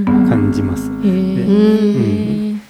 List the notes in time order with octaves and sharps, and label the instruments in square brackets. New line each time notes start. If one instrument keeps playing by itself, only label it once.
[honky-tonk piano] G#1 [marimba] B3